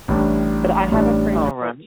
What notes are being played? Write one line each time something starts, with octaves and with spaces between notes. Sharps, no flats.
A1 A2 G3 D4
A1 A2 G3 D4